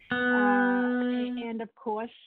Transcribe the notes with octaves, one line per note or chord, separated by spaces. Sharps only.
B3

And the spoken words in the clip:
Uh, and of course,